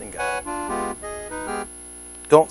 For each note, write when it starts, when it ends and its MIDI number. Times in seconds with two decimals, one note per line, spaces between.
0.19 0.38 71
0.19 0.38 73
0.19 0.38 78
0.19 0.38 80
0.46 0.68 62
0.46 0.68 65
0.69 0.91 56
0.69 0.91 59
0.69 0.91 65
0.69 0.91 67
1.03 1.28 68
1.03 1.28 75
1.30 1.47 63
1.30 1.47 71
1.47 1.62 56
1.47 1.62 59
1.47 1.62 67
1.47 1.62 68
1.47 1.62 79
1.47 1.62 89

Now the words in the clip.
in God. Don't